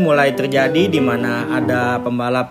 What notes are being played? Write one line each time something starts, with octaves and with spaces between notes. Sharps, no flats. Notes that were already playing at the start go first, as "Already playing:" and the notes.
Already playing: D5
B3
G3
D#3
B4
G2
G#4
B3
G3 D4
D#3
D#4
G2
B3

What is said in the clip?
mulai terjadi di mana ada pembalap